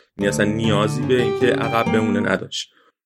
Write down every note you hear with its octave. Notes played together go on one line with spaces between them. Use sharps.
D2
D3
C#3
G4
C#3
G5
A#3